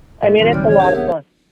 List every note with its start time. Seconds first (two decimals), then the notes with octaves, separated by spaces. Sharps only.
0.23 G#2 A3
0.40 D#2 A#2 D#3 F#3 G#3 C4 F4 F#4
0.52 A#1 C#3 G3 D5 F6
0.67 E3 C#5
0.80 C2 D4 G4 G#4 A#4
0.95 A1 B3 E5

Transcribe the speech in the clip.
I mean, it's a lot of fun.